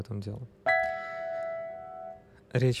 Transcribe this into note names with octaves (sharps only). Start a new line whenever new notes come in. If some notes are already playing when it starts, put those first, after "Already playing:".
E5 F#5 G#6 B6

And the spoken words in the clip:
этом дело. Речь